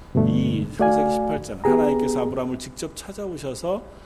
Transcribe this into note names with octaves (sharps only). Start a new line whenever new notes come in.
G2 B2 D3 A3 D4
A3 F#4 D5 F5 G#5
B3 G4 G#4 A#5